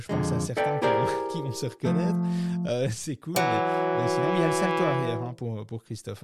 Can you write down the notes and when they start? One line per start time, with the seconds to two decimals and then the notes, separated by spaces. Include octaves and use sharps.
0.09 F2 D3 G#3
0.57 A4 B4 D5 G5
0.82 E4 G4 G#4 A#4 C5 D5
1.85 F3 A3
3.36 E3 F#3